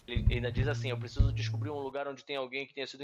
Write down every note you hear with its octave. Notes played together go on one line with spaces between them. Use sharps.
A2
A#2
A#2
A2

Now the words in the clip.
ele ainda diz assim: Eu preciso descobrir um lugar onde tem alguém que tenha sido